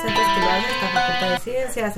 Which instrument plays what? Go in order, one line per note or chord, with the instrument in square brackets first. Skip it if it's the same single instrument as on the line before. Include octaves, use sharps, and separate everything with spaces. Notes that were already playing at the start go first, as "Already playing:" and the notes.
Already playing: [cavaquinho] E4
[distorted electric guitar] G3
[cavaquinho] B5
[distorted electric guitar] G3
[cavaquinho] A4
[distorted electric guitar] A3
[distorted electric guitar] B3 [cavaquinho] C5
[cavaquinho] F#5
F#5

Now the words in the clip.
centros que lo hacen, está Facultad de Ciencias,